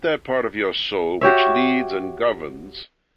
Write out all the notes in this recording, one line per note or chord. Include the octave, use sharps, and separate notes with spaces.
F#4 G4 C#5 E5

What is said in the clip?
that part of your soul which leads and governs